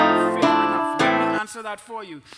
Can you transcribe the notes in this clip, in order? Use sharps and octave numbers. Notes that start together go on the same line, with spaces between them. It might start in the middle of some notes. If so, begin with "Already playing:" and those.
Already playing: A2 F3 A3 C4 D#4 F4
D4 E4
A2 E3 A3 C4